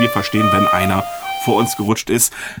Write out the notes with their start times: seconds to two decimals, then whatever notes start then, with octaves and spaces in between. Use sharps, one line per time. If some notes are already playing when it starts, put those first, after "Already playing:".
Already playing: D5
0.38 D#5
0.81 F5
1.24 G5